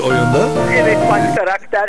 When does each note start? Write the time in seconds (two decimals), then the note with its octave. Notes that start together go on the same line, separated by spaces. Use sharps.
0.09 D#2 D#3 F5 F6
0.33 A4 A5
0.55 C2 A#2 F3 D5
0.78 D#4 D#5
1.01 D2 C3 D#3 F4 F5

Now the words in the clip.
oyunda. Evet baş Ee, karakter